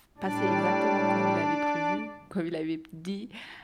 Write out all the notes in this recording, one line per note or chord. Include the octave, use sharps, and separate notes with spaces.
A2 G3 D4 D5